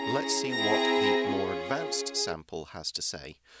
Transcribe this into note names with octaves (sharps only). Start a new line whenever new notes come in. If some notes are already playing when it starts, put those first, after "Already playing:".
Already playing: C#4 E4 G#4 A#5 A#6
C4 E4 G#4 A#5 A#6
C#4 F4 G#4
G#4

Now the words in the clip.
Let's see what the more advanced sample has to say.